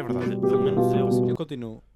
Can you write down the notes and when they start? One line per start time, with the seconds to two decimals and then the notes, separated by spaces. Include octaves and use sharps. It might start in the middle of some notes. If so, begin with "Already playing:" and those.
Already playing: F4
0.08 B2
0.26 G3
0.42 B2 G4
0.54 G4
0.60 G3
0.65 G4
0.77 B2 F4
0.94 G3
1.11 B2